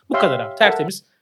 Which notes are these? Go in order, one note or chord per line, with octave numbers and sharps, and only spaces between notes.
G4 C#5 E5 F5 C6 E6
A4 A#4 E5 F#5 A5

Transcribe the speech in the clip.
Bu kadar abi. Tertemiz